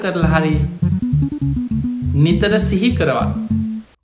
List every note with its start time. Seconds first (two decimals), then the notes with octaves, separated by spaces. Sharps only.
0.22 C#2 C#3 F3
0.53 D2 C#3
0.82 F#2 D3 F3
0.92 F#3
1.02 B3
1.12 D2 D3
1.22 C#4
1.32 D4
1.41 C#2 C#3 C#4
1.56 B3
1.71 D2 C#3 A3
1.84 B3
2.02 F2 C#3
2.31 C#2 C#3 G#3
2.41 G#3
2.51 F#3
2.61 D2 C#3
2.90 F2 D3
3.21 F2 C#3 G#3
3.35 A3
3.50 F#2 C#3 A3